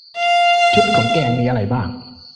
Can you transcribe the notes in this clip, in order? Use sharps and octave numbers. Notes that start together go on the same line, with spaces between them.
F5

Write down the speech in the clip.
ชุดของแกงมีอะไรบ้าง